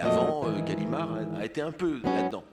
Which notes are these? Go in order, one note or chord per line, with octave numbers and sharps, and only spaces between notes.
F2 A#2 F#3 A3 D#5
G#2 D#3 E3
F#3 B3 C#4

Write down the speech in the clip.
avant, euh, Gallimard a, été un peu là-dedans,